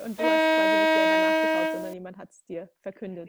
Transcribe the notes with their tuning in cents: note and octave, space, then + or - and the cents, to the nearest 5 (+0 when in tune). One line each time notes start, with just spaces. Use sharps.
D#4 +35